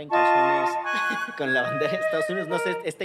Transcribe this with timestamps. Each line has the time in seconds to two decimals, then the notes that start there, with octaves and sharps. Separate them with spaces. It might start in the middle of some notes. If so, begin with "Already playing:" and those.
0.10 F4 D#5 A5 C#6
0.84 G#5 C#6 F#6
1.46 G#6
1.60 D#5
2.48 A#4